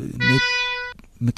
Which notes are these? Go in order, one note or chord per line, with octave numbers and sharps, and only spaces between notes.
B4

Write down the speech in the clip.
net met